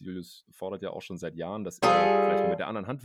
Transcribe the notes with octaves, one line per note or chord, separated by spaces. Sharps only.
G3 F4 G#4 A4